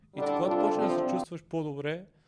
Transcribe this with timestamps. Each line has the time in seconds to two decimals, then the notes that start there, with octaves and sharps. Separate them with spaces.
0.14 D3 G3 D4 A4
0.45 C3 G3 D4 F4 A4
0.75 C3 F3 C4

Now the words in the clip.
И ти, когато почнеш да се чувстваш по-добре,